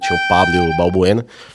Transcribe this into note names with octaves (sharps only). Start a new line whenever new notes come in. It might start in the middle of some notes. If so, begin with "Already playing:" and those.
G5